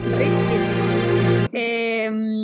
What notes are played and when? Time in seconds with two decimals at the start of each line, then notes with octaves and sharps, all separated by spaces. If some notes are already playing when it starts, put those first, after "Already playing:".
Already playing: A#2 F3 G#3 G4
0.16 G4
0.45 F4
0.74 G4
1.03 F4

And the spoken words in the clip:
riquísimos. Eh,